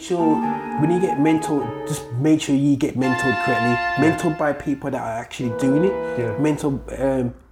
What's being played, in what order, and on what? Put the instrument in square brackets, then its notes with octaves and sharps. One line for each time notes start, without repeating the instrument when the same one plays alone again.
[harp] A#3 D#4 G4 [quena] A5
[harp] D3 B3 A#4 [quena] G#5
[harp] G#4
C#3 D#4 A4
[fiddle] F4 A5
[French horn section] E3 A#3 B4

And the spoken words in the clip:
sure when you get mentored, just make sure you get mentored correctly. Mentored by people that are actually doing it. Yeah. Mentored. Um,